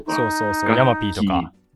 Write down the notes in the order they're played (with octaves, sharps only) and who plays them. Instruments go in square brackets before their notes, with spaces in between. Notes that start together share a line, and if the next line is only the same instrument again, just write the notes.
[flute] D#4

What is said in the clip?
か、そうそうそう。ヤマピーとか。